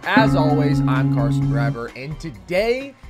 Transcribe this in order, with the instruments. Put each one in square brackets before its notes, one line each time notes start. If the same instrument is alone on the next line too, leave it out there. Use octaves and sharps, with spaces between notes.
[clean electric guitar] C#3 C4